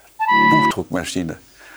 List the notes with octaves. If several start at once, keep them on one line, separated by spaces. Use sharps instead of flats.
A5
D3 F#3 A3 E4 B5